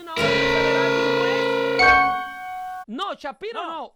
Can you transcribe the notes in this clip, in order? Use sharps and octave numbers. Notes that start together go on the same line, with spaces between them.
C#3 A3 C#4 A#4 B4
F#5 C#6 G6 C#7